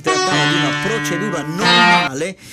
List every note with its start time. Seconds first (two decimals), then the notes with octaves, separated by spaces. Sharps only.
0.07 F#4
0.31 D3
1.61 F3 A#3